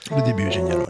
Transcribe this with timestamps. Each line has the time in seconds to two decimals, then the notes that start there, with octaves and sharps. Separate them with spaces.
0.11 A3
0.45 F3
0.50 F#3
0.69 F3